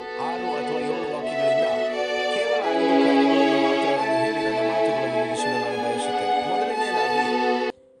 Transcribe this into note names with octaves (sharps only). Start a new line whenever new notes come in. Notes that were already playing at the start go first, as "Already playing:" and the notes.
Already playing: B3 F#4 A4
B4
C#5
B3 F#4 A4 E5
D5
C#4 E4 G#4 B4
C#5
A3 E4 A4 A5
G#5
B3 D4 G#4 A5
G#5
F#5
B3 F#4 A4 A5